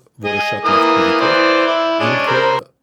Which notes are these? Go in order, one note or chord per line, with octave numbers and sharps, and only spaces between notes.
G#4 D#5
E3 A#3 D#6
E3 C5 D5
E4
G#3 C#4 D4
A#4 C5 B5